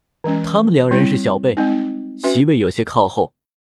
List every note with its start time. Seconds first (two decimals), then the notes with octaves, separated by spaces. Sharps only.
0.24 E3 G#3 C#4
0.91 G3 C4 E4
1.57 G#3 C4 D#4
2.24 C#4 F#4 B4 E5